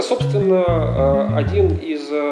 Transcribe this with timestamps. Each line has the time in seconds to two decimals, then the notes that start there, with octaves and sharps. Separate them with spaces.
0.21 C#3
0.41 F#3
0.68 A#1
0.97 D#2
1.14 G#3
1.29 A2
1.46 F2